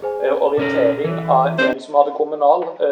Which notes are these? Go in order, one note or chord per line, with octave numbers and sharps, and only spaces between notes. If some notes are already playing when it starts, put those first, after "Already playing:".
G#4 C5 G#5
B2 C#4 A4 A#4
E3
C4 D4 G4 C5